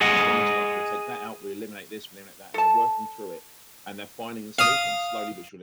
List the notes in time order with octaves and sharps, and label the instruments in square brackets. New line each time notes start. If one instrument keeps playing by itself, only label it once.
[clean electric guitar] G#4 D#5 F#5
[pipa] A4 A5
[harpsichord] F5 D#6